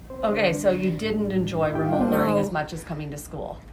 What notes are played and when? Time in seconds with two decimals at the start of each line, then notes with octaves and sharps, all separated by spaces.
0.10 C4 C5
0.28 D3 D4 D5
0.45 G3
0.63 D3
0.81 C4
0.98 A2
1.15 G3
1.31 A2
1.49 D4
1.67 A2 E4 E5
1.75 G4 G5
1.84 G3 F4 F5
1.93 D4 D5
2.01 A2 C4 C5
2.18 D4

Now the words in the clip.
Okay, so you didn't enjoy remote learning as much as coming to school.